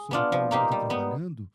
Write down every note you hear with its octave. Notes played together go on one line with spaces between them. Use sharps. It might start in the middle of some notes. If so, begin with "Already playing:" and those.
Already playing: G#4
B3 D4 F4
F3
A#3 D#4 G4 C5
G3
B3 D#4